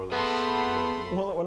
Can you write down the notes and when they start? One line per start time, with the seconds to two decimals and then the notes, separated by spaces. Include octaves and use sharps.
0.12 A3 B3 G#4 A4 F#5 B5 C6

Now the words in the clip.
or less the, the Well, well,